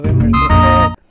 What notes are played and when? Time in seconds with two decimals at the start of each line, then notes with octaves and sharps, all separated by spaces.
0.04 G2 B2
0.20 F#1
0.34 C#2 C6 D#6 E6
0.50 A#1 F2 D#5 A#5